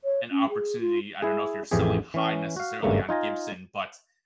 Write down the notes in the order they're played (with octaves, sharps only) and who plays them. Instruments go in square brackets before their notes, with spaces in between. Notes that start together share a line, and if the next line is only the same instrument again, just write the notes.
[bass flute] C#5
C#4
G#4
F4
[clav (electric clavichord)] E4 G#4
A1 F2 A2 E3 G4 G#4
E3 C#4
F#4 F5
G#1 G2 C#3 A3 A#3
D#4 F4 G#5 A#5